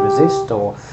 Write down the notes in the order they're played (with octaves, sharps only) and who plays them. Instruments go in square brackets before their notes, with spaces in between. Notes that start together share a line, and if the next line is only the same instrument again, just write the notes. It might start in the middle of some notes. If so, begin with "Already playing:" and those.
Already playing: [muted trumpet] G4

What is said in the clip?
resist, or